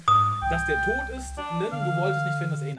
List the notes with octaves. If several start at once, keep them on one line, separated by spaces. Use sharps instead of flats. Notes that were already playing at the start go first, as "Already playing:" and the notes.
G#2 D#6
C2 G5
D4
D3 F5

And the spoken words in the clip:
genau. dass der tot ist, denn du wolltest nicht finden, dass er ihn